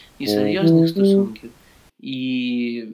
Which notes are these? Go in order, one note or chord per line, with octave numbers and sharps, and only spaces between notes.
G#2
E3
G3